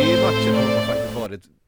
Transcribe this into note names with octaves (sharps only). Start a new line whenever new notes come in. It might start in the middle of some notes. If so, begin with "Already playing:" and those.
Already playing: A2 A3 C4 C5
D5